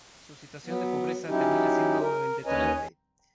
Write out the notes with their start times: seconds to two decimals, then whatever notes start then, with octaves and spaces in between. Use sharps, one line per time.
0.66 F#3 B3
1.28 F#3 C#4 D#4 E4 G4
1.99 A#4
2.46 D#2 C#4 B4 C#5 D#5 G#5